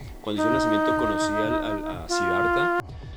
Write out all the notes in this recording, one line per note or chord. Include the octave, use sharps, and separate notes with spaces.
D#4
F4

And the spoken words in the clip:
cuando hizo el lanzamiento, conocí al, al, a Siddhartha,